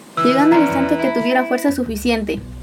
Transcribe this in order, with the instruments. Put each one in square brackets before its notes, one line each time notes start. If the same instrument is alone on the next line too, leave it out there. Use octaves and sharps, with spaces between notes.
[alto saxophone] E3 [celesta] E6
[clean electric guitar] F3 C#4 D5 [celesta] A#5
[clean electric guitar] E4